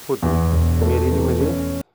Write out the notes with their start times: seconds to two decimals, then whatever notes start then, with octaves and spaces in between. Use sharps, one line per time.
0.22 E2
0.52 E1
0.82 A3
1.11 E3
1.41 C#4